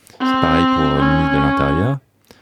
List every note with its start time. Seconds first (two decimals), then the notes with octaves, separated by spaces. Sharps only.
0.20 C4
0.99 C#4